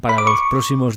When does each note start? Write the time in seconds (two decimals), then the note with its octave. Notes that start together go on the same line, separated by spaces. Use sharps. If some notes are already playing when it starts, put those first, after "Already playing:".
0.09 B5
0.18 D6
0.27 C#6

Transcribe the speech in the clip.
para los próximos